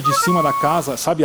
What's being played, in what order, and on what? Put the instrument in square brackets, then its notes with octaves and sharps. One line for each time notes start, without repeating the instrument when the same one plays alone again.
[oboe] D#6
C#5
E6
A#4
C#6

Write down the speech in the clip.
de cima da casa, sabe